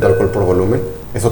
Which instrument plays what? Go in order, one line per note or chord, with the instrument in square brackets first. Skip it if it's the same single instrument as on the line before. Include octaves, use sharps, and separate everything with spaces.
[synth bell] A#4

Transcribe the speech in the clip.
de alcohol por volumen, eso